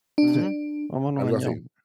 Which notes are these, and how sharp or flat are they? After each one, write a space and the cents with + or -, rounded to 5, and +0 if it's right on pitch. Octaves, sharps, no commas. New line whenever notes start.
D4 +15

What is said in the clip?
Ujú. Vámonos Algo así.